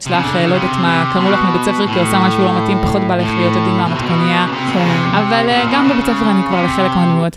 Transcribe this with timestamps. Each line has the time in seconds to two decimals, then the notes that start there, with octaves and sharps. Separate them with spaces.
0.06 C3
0.14 C#3
0.20 D3
0.37 C#3
0.54 C3
0.87 C3
1.19 B2
1.87 A2
3.19 A2
3.86 B2
3.94 C3
4.02 B2
4.46 C#3
4.52 C3
4.68 B2
4.76 C#3
4.85 C3
5.51 A#2
5.67 B2
5.84 C#3
6.51 C3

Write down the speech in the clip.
שלך, לא יודעת מה, קראו לך מבית ספר כי עושה משהו לא מתאים, פחות בא לך להיות עדי מהמתכונייה. כן. אבל גם בבית ספר אני כבר לחלק מהדמויות